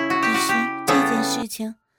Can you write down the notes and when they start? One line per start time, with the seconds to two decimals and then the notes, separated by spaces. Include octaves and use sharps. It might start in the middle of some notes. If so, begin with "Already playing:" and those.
Already playing: C#3 C#4 E4
0.10 F#4
0.23 G4
0.34 F#4
0.49 G4
0.88 C#3 G3 B3 A4